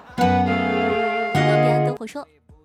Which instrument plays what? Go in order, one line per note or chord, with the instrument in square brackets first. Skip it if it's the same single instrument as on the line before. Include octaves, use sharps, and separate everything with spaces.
[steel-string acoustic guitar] F#2 B3 [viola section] B4 [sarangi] F#5
[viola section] A3 G#4 [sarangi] F5
[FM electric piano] D3 [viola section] A#3 G#4 [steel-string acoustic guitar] F4 D#5 F#5